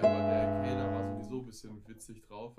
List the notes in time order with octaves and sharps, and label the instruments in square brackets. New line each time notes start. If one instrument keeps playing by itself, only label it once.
[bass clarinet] G2 [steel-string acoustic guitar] G#3 E5